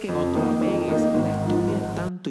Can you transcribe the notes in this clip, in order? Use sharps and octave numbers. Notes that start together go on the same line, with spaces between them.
F2
D#3 A#3 D#4
F2
D#3 A#3 D#4
G#1
G#2 F3
G#1